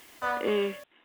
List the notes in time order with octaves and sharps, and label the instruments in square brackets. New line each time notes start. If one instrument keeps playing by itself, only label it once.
[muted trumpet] B3 [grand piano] D5
[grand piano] C#5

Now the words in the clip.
øh,